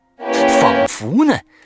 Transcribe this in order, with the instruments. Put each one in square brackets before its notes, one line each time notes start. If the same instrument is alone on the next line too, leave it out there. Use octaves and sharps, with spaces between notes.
[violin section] A#3 C#4 E4 G4 B4 [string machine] C#5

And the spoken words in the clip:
仿佛呢